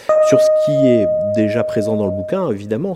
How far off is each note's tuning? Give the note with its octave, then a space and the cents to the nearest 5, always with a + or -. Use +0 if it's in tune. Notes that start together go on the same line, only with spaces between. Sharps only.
D#5 -5